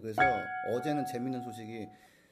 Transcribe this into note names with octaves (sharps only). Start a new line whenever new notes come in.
F#5 F6 G#6 C#7